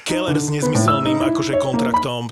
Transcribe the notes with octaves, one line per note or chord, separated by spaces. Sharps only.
D#4
D3
B3
A2
E6
D#4
E4
C#5
A#3
B5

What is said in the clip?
Keller s nezmyselným akože kontraktom.